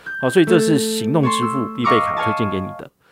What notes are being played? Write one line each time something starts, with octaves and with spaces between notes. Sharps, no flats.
G6
A3 A4
C#5 A5 C6
E6
D#5 F5 A#5 C#6 D6 E6
C#5 F5 G#5 A5